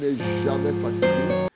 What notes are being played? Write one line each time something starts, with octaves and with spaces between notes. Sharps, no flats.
G#2 F3
F#2 D#3 F#3 C5
C#5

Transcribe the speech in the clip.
n'est jamais fatigué